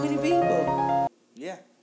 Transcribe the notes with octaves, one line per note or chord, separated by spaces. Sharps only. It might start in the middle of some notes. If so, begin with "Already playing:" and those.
Already playing: C#3
C#4
F5
F3 D#5
C#3 A#5
G#5
F5